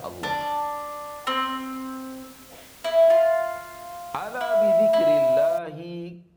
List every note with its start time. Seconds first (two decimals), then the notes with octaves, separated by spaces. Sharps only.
0.23 D4
1.27 C4
2.84 E4
3.10 F4
4.41 E4
4.93 E4